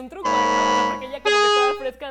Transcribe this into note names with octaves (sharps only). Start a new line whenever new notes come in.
G#2 A#3 C#5 B5
G#4